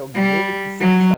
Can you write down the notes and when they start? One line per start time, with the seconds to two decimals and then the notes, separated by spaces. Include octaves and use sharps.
0.14 G3
0.80 F#3